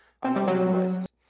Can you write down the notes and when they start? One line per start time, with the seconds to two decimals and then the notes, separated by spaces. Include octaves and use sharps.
0.24 C4
0.36 G3
0.47 F#3